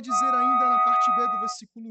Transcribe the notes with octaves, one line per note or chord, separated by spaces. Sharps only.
E5 F#5 D#6